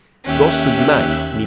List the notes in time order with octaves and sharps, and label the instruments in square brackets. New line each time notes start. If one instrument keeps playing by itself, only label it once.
[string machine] D#2 E5 F#6 [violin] C#4 G4